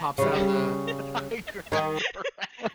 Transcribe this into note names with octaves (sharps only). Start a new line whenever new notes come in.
C#3 G3
D#3 D#4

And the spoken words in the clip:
pops out of the I grabbed the rat.